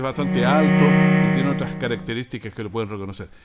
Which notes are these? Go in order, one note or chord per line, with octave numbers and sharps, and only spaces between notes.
D#3 F#3